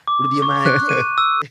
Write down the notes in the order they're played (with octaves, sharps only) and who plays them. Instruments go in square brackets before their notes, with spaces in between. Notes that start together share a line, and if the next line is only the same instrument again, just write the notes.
[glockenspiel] D6
C#6
F#6
D#7
E6